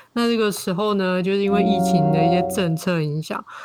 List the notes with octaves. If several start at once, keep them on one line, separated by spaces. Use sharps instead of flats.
C2 F#2 F#3 F5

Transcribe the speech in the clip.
那这个时候呢，就是因为疫情的一些政策影响，